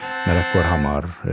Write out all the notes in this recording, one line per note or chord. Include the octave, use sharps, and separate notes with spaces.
C4 F#5 A5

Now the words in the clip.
mert akkor hamar,